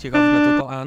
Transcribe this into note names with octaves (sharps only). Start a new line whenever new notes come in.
D4